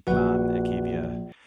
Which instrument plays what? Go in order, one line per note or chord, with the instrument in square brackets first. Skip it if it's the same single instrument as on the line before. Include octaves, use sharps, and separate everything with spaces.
[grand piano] A#1 [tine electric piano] F#4 B4 F#5